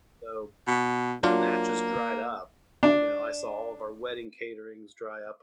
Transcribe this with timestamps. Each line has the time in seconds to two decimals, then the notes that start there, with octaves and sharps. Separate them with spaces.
0.67 B2
1.23 F#3 A#3 D4 F4
2.83 D4